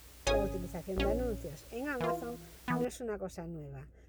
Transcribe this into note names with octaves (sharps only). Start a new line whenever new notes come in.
G#1 C#3 C#4 G#5 D#6
A#1 C#4
E3 F4
E3 B3